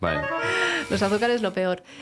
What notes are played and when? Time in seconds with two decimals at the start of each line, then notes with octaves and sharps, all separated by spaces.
0.06 D#5
0.14 D4
0.22 C#5
0.30 E4
0.38 A#4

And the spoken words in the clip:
Vale. Los azúcares, lo peor.